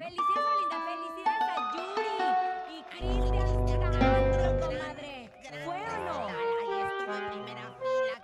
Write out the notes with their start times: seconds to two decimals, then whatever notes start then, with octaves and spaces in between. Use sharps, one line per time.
0.18 D6
0.36 D5
0.72 E4
1.26 A5
1.41 F#5
1.57 D#6
1.78 E5
1.97 A4
2.19 F#4
3.01 G1 B2
4.01 C4
5.49 D3
5.83 F2
6.32 A#4
6.68 G4
7.07 G#3
7.41 B2
7.80 C5